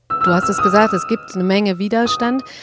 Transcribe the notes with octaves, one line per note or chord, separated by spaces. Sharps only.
E6
E6
F6
E6
D#6
E6
D#6